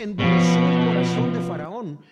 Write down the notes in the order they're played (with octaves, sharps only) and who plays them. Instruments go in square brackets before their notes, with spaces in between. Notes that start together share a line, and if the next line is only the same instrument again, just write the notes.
[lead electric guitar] B2 [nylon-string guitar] F3 B3 C#4